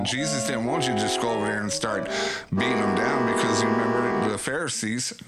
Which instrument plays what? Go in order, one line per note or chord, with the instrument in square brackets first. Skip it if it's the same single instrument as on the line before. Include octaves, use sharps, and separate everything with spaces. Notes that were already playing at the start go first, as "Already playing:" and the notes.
[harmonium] A3 C#5 F5
C4 E4 F#4 G#4
E3 G4 D5 E5 G#5 A#5
D#3 C#5
C#4 E4 D5
G#3 A#3 G4 E5
[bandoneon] G#3 A#3 B3 E4 F#4 G4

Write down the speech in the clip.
Jesus didn't want you to just go over there and start beating them down because you remember the Pharisees.